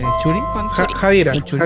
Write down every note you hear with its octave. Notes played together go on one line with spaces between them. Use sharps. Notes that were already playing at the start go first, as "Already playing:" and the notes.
E5 C6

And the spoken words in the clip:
Churi. Con Javiera,